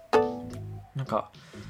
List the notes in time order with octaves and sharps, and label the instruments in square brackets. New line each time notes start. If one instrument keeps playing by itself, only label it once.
[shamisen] B3 A4 D5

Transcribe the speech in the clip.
なんか